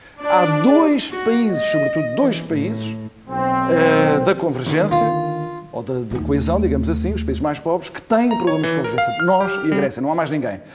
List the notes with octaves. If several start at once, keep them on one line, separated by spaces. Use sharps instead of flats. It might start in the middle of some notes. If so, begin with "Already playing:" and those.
D4 D5
F#4
D#5
E3
A2
B1 C4
D#2 D3 D#3
F4
D#2 A3
A#5
C#5
E3
A#4
F5
F6
G4
G3